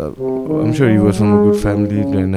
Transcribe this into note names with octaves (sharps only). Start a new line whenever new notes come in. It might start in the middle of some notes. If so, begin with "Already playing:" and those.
C3
D#3
F#3
G#3
G#2
C#3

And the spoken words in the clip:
I'm sure you were some a good family and